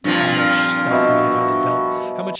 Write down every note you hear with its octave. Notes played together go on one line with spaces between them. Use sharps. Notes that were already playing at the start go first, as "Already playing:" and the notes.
G2 A#2 F3 C4
B2 F#4 E5